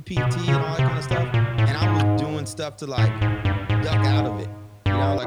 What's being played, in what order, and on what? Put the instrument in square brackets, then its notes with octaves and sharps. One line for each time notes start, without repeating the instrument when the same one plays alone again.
[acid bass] B2
C#3
C3
B2
A#2
A2
G#2
A2
G#2
G2
G#2
G#2
G2